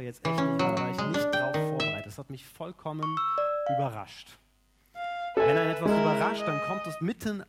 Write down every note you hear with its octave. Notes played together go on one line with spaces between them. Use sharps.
E3
C#4
F#3
F#3
G#3
D4
G5
D#3
E5
C#6
E6
D5
F5
F5
A4 B4 E5 G#5
G#3 E4 A#4
D#5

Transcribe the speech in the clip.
jetzt echt nicht wahr. Da war ich nicht drauf vorbereitet. Das hat mich vollkommen überrascht. Wenn ein etwas überrascht, dann kommt es mitten